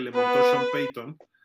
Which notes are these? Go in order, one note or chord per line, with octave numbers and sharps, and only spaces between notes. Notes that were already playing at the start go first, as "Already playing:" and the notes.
B3 B4